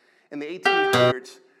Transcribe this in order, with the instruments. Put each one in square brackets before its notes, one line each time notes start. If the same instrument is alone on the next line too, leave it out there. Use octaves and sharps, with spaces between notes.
[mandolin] G4
[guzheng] B2